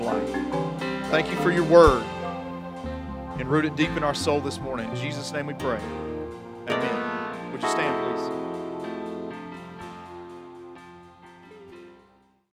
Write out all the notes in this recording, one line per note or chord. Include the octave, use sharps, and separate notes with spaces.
B3 C#4 D4 G#4 A4 C5
C4 D4 F#4
D3 E3 G4 B4 C#5 G#5
A4 C5 D#5 F5
D#3 A#3 D4 G#4 A4 F5
B4 F5 D6
D#2
C#2
G1
D3
A1
F#2
F1
B2
D#2 D#3
G#3 A3 B3 A#4 D5
E4 F#4 G#4 A4 D#5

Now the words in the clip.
life. Thank you for your word and root it deep in our soul this morning. In Jesus' name we pray. Amen. Would you stand, please?